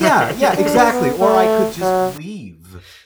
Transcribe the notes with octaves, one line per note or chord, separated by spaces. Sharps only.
D4
B3
A3
F#3